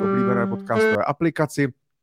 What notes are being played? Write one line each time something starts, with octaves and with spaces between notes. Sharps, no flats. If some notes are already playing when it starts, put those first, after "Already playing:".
Already playing: G3
A3